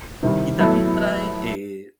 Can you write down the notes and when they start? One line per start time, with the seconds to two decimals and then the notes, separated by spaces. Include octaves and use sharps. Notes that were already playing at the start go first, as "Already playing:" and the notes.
0.23 C3 D#3 G3
0.59 A2 F#3 B3 E4 A4